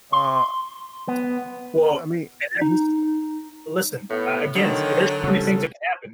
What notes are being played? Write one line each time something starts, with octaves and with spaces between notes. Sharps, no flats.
C6
B3
D#4
A2 B3
D3 D#3 F#3
C#3 G3 A4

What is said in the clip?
Uh, well, I mean, listen uh, again. There's so many things that can happen.